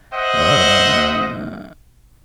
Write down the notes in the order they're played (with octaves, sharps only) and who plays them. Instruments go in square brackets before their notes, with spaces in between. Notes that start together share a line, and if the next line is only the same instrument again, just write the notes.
[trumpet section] C5 D#5 E5 F#5